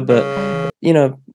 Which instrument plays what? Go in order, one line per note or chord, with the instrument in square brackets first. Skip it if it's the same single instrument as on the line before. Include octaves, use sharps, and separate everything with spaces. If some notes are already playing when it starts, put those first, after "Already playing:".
Already playing: [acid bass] G3
[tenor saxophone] C#3
[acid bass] G3
E3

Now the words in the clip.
But you know,